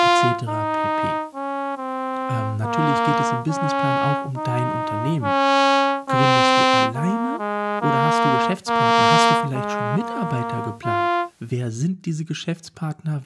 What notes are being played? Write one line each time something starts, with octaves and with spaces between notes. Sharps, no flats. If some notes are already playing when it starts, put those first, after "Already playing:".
Already playing: F4
D#4
C#4
C4
A#3
C#4
D#4
C#4
C4
A#3
G#3
A#3
A#3
G#3
A#3
F4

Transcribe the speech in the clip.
Etc. pp. Ähm, natürlich geht es im Businessplan auch um dein Unternehmen. Gründest du alleine oder hast du Geschäftspartner? Hast du vielleicht schon Mitarbeiter geplant? Wer sind diese Geschäftspartner?